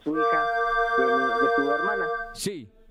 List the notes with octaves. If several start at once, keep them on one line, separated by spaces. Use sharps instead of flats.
A#4 F5 D6 G6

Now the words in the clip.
su hija de, mi- de su hermana. Sí.